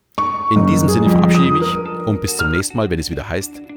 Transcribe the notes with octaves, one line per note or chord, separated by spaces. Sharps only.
C#6
F#1
G#4
F2
D#6
A#4
F6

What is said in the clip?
In diesem Sinne verabschiede ich mich und bis zum nächsten Mal, wenn es wieder heißt